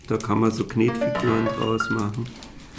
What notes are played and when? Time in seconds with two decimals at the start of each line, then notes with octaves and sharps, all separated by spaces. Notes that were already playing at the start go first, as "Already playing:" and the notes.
0.88 A#3
1.01 D4
1.15 A#1
1.27 G1
1.46 C#5
1.62 F7
1.80 F6